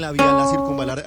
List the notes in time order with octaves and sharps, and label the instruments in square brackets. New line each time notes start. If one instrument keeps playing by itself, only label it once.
[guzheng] C#4